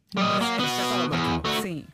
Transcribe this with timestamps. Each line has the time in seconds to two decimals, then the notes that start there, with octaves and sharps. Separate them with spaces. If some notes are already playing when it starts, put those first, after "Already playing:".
0.17 G3 D#5
0.41 A#3
0.59 B3 F#4
1.13 E2
1.45 A3 F#4